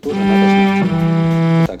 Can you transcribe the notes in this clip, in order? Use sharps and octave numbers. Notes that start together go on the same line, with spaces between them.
G3
E3